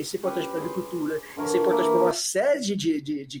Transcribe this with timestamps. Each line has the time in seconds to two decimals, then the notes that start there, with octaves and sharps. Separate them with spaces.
0.23 C#4 G4 B4
0.57 G#4 C6
1.36 D3 E3 A#4 C#5
1.71 E3 A#3 E4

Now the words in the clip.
Isso é importante para a agricultura, isso é importante para uma série de, de, de